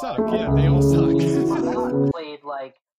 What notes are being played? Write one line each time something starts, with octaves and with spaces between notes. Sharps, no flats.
A3
A3
C#2
C#3
C#3
E3
C#3
E3
F#4
F#4
B3
B3
C#3